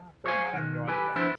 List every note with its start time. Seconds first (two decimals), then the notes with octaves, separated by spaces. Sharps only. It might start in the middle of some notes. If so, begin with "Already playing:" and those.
0.24 G#4 C5 C#5 D#5 F5 G#5
0.53 B1 D#3
0.87 G4 A4 B4 G#5
1.15 F3 B3 D4 E4 C5